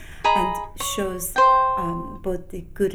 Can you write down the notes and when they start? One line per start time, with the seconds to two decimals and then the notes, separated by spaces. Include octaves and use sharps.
0.24 G#4 D#5 A#5 B5
0.80 C#5
1.36 C5 G5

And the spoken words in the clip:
and shows um, both the good